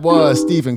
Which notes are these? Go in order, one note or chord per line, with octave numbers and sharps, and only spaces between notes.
C#4 D#4 G4 B4